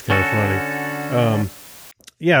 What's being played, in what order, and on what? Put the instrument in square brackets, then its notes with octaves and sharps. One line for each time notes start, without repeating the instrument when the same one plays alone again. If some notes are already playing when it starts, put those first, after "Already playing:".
[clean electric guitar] D3 C#4 F#4 A4